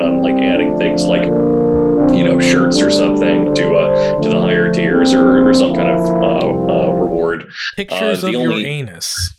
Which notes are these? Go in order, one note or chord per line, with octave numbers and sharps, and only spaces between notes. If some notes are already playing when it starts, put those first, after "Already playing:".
Already playing: C2 C3 G3 C4
F2 D3 F3 A3 D4
D3 F3 A#3 D4
D3 F3 C4
D2 D3 G3 D4
D3 G3 D4 A4 C5
D3 F3 A3
A#1 A#2 G3 C4
D3 F3 A#3 E4
C2 C3 F3 C4 F4